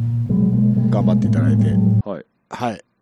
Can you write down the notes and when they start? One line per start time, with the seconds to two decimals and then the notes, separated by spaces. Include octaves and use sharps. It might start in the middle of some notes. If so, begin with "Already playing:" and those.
Already playing: A#2
0.29 B2 F#3 G#3
0.53 G#3 A#3
0.76 B2 G3 A3
1.00 G#3 A#3
1.24 A2 G#3 A#3
1.36 A#3 C4
1.47 G#3 A#3
1.59 G3 A3
1.71 A2 F#3 G#3